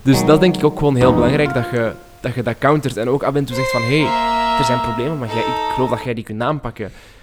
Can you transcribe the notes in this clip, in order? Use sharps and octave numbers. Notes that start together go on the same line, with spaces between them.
D#3 F#3 G#3
A#1 E2 G2 B3 D#4
F4
C5 C6
A#3 E5
D#4 A4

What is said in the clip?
Dus dat is denk ik ook gewoon heel belangrijk, dat je dat, je dat countert. En ook af en toe zegt van, hé, hey, er zijn problemen, maar jij, ik geloof dat jij die kunt aanpakken.